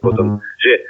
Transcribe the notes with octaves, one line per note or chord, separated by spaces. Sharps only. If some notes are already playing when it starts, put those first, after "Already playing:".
A#2
A2
G#2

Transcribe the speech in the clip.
potom? Že